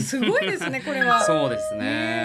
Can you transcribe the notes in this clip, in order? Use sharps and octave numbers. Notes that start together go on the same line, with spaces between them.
G#6
D#6
D#5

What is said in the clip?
すごいですねこれは。そうですね。ね。